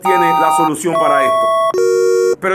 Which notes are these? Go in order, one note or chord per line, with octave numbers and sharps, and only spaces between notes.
G5 A#5 D#6
E5 C#6
F#4 A#4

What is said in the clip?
tiene la solución para esto. Pero